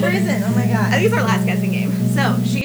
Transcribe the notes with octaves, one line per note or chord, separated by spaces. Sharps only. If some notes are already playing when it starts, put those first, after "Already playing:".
Already playing: A#2 F#3 G#3 A3
G3 A3
A#2 G#3 A#3
B2 F#3 G#3
F#3
B2 G#3 A#3
A3 B3